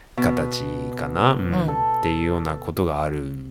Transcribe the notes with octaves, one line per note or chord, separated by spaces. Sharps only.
B2
A4